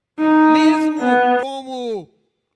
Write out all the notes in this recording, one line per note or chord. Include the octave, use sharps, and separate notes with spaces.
D#4
B3